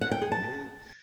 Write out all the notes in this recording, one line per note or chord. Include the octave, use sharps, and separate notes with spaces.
F#5
G5
G#4
A5